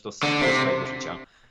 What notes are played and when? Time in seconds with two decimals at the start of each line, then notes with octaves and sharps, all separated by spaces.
0.23 D3
0.42 C3